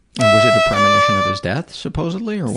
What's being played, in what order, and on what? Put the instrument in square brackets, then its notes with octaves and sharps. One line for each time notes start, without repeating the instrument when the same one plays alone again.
[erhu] E5
D5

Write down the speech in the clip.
and was it a premonition of his death, supposedly, or what?